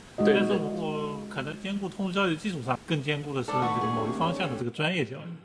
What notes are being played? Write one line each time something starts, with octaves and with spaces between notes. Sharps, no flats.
G#3 D#4 F#4 D#5
G#3 D4 D#4 A4 D6
D#3 G3 A3 F#4 B4 F#5 C#6
D4 G#4
A#3 C4 G4
A3 C#4 D4 C#5
A4